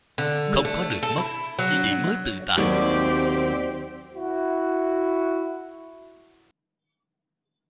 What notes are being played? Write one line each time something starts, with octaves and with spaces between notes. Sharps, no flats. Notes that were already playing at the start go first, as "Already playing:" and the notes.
D3
A3
A4
E4
F#3
D#2 F#3 C4 G4 D5
E4 F#4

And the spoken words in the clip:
Không có được mất, như vậy mới tự tại.